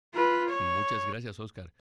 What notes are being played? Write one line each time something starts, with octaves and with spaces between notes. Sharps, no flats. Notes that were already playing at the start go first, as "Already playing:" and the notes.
F4 B4
C#5